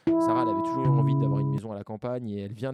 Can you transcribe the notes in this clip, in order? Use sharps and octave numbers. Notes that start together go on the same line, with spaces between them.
E4
C#3